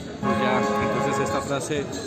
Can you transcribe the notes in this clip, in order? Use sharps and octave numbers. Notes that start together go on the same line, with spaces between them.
C#3 G#3 A3 C#4 C5 C#5 G#5